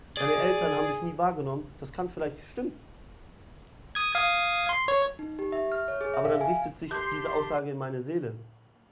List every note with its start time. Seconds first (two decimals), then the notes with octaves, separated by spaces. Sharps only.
0.17 G#4 D5
3.95 D#6 G#6
4.15 F5 D#6 G#6
4.69 C6
4.88 C#5
5.19 D#4
5.39 G4
5.52 E5
5.72 F6
5.88 C#5
6.01 G#4
6.14 E5
6.25 F5
6.41 G#5
6.91 G4 A5 C6 G6